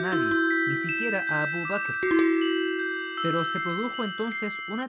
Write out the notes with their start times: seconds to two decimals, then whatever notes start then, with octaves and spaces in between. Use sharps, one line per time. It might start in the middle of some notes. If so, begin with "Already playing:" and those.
Already playing: F#4 E5 G6
0.12 E4 E6
0.31 E4
0.50 B6
0.89 E7
1.27 G6
1.65 D6
2.03 F#4 C7
2.11 E4
2.19 F#4
2.41 F#7
2.79 G6
3.18 E6
3.56 C7
3.94 F#7
4.32 C7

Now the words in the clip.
nadie, ni siquiera a Abu Bakr. Pero se produjo entonces una